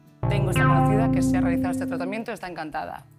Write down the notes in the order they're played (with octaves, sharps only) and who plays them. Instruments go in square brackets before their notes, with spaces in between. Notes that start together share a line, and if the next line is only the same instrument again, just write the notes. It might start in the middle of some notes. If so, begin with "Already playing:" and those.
[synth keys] A#1 [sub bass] C#3
[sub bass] G2 [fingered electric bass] D3 [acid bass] C4